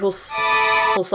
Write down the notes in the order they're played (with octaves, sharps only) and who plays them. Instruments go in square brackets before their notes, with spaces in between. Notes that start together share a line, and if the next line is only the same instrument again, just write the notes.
[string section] A4 E5 A5 B5 D6 D#6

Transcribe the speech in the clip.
hos, hos